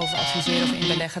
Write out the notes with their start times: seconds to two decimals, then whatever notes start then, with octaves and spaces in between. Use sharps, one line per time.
0.02 F#5
0.15 F5 G#5
0.47 B3 C#4
0.82 F3 F4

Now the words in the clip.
over adviseren of in beleggen.